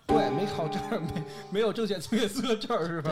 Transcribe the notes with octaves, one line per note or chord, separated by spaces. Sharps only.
D3 G#3 G4 G#4